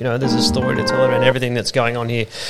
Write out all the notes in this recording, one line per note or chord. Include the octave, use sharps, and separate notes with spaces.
G#2 G3 A#3
C5
C5
A#4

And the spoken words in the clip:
You know, there's a story to tell around everything that's going on here.